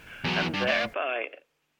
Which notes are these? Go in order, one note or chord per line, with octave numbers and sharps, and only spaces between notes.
E2 F#3
G2
A2 D5